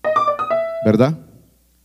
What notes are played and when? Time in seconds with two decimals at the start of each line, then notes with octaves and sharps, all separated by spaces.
0.04 D#5
0.16 D6
0.27 D5
0.39 D#6
0.50 E5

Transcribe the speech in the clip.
¿Verdad?